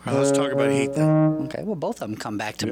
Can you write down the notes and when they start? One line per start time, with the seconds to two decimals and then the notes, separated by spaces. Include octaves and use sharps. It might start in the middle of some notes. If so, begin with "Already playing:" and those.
0.12 C#3
0.54 C#3
0.97 D#3